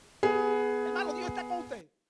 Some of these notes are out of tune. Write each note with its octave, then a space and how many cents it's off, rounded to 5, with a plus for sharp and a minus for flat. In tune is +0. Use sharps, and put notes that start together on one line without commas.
B3 +0 G#4 +15